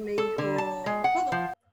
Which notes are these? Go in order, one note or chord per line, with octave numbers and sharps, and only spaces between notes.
A4
D3
A5
G#3
F#5
F3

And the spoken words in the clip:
me dijo todo,